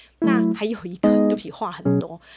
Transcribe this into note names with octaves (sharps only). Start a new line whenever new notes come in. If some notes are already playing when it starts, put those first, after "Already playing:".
F#3 A3 E4
G#3 B3 D#4 G#4 D#5
B2 F#3 C#4 G#4